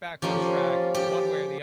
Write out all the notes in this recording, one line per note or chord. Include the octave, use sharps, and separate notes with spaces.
F3 A#3 C#4 F4 G4
G4